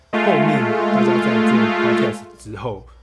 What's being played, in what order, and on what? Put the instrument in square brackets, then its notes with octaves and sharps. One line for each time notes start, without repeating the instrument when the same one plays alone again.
[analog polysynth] G#3 A3 F4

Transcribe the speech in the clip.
后面大家在做 podcast 之后。